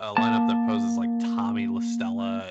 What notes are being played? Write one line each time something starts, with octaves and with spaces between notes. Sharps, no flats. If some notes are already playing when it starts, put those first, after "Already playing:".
A#3 A5